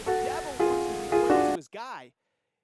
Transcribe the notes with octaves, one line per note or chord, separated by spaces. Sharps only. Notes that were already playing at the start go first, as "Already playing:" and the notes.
F#4 A4
F4 G#4
F4 G#4
D4 F#4